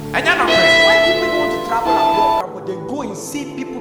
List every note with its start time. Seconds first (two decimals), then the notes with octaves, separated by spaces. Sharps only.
0.24 G4
0.35 F4
0.46 E4 E5
1.16 F4
1.85 E4 A5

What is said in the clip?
Ɛnyɛ nɔkorɛ When people even want to travel abroad, Kampo, they go and see people